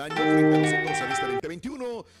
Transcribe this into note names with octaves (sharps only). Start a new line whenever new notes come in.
A4
D#3 G4
G4
F#4
G4
A4
G4